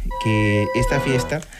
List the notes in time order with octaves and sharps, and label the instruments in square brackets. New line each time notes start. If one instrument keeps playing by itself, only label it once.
[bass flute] C5 [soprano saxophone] B5
[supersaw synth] E2 B4